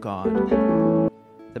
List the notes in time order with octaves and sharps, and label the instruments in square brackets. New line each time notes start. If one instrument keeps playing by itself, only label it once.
[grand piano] A3
G3 B3
A3 C#4
E3
E3